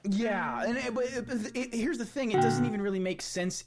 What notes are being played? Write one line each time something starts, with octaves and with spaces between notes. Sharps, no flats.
A#3
A#2 D3 F#4 G5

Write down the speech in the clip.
yeah, and it, but it, it, here's the thing: it doesn't even really make sense